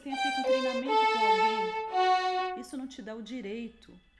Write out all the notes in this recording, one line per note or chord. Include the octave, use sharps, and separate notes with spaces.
G5
C5
A4
F#4